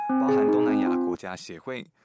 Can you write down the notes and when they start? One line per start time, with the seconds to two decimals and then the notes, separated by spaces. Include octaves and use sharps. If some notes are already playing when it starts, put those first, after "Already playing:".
Already playing: G#5
0.09 C4
0.29 G#4
0.48 D#4
0.67 C4
0.87 F4